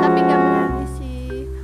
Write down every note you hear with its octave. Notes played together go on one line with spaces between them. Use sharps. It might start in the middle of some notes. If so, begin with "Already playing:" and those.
Already playing: F3 G#3 C#4 F#4